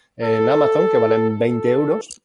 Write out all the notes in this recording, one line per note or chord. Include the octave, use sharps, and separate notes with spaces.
A4
A4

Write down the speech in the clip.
en Amazon que valen 20 euros.